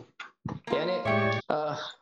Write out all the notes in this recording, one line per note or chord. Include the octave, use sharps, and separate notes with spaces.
A#3 F4
A2 G#3 G4 C#5 D5 E5 G5 C#6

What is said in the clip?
يعني آه